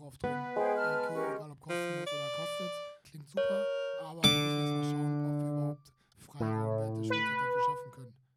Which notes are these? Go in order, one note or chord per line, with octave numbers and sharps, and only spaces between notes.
B3 B4
G#3 G#4 C5 F#5 G5
A5 F6
C#4 G4 A#4
F3
D5
A#4 C#5
D3 D6
A2
B4